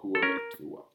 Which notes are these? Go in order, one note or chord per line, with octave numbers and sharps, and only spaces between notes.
A4
C#4 A#4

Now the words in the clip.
HV 2